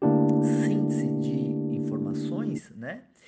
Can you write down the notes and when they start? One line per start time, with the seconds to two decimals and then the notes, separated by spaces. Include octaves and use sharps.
0.02 D3 A3 A#3 D4 E4 G4